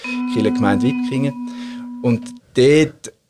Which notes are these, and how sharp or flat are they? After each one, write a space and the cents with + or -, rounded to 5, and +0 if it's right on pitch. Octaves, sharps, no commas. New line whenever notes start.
B3 +15
B3 -20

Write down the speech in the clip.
Kirchengemeinde Wipkingen. Und dort